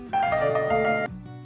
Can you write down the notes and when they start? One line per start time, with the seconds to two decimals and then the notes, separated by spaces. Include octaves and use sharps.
0.13 G5
0.23 F5
0.32 D#5
0.41 D3 D5
0.55 D#5
0.70 A3 F5
0.85 F5